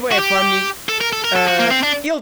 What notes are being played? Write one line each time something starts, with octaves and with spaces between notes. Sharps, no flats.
F#4
G4
A4
A#4
A4
A#4
A4
F#4
A#3
C4
D4